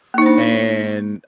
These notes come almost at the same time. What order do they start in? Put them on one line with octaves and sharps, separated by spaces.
A#3 D#4 C5 D4